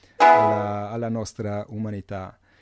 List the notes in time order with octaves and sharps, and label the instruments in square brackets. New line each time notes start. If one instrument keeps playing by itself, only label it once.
[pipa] B3 E4 G#4 [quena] B4